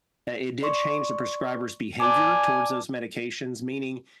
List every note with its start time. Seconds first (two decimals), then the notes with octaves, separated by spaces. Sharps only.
0.62 D5 C6 C#6
2.00 D5 G#5 A5 D6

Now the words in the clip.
Uh, it did change the prescriber's behavior towards those medications, meaning